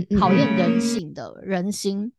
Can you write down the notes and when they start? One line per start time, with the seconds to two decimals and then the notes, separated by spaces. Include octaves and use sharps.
0.19 C#3 A3
0.63 A#3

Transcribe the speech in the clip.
考验人性的人心。